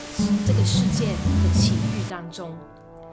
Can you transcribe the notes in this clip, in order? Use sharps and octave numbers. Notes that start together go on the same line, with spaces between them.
G3 G#3
G#2 F3
C3 F#3 G3
D2
F2 G#3 B3 C#4
A2 C3 G3 A3